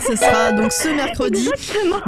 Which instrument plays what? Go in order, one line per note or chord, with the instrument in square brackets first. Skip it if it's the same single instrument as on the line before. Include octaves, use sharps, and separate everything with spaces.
[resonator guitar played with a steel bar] B4 E5 F#5 G#5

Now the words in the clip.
Ce sera donc ce mercredi Exactement.